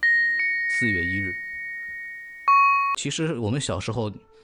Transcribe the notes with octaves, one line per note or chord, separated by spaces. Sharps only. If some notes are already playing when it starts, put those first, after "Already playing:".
A#6
C#7
C#6